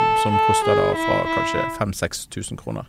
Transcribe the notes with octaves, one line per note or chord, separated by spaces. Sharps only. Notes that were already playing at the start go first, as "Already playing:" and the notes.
Already playing: A4
A4
G#4
E4
E4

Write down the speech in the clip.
som koster da fra kanskje 5000-6000 kroner.